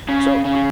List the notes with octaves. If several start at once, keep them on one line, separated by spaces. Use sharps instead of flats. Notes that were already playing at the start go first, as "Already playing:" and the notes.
C#3
C#3